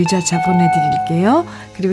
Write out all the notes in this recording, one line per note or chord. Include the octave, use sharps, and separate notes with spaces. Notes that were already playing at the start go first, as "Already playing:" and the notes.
A5
F#5
F#5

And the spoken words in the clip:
유자차 보내드릴게요. 그리고